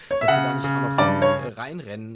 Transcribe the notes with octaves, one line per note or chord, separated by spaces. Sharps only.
C#5
E5
C#3 F#5
C#3
G2 D5
C#5